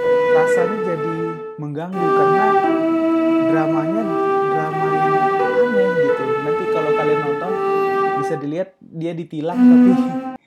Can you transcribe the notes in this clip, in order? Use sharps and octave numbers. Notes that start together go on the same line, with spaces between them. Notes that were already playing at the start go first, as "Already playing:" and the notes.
Already playing: B4
A4
G4
E4
G4
G4
B4
A4
G4
B3
C4